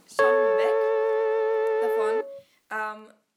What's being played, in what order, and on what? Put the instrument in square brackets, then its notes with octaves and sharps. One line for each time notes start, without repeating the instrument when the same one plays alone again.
[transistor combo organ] A4 [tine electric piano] C#5